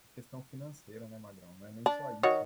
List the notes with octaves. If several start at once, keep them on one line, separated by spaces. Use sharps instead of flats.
D4
D#3 F#4 C#5